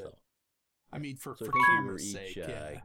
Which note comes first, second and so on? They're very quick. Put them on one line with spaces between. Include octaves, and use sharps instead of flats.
C#6 C#7 B5 G#6